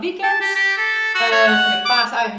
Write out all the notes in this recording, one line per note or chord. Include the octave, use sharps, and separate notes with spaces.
A5
G4
G4
A4
F#4
C#5
F#5
D6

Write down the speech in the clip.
weekend. Uh, heb je lekker paaseieren